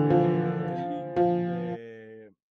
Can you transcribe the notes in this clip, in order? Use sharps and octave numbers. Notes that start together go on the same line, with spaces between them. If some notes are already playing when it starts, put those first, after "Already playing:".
Already playing: D3 E3
F3
F3